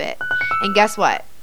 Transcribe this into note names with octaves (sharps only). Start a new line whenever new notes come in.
F#6
F#6
C#7
E6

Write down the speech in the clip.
it. And guess what?